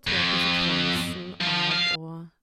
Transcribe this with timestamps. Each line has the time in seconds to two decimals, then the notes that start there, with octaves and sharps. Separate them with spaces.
0.07 F2
1.41 F3
1.71 F5